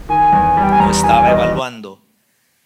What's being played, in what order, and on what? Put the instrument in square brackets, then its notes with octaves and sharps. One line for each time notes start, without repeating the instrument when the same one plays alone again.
[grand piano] D#3 [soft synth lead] G#5
[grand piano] E2
G3
[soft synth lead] G5
G#5
[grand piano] E2 [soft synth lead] A#5
[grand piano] D#3 [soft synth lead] G#5
[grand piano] E2 [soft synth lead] D#5